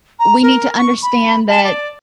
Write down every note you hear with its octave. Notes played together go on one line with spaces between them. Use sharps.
A#5
A#4
C#6
B5
A5
D5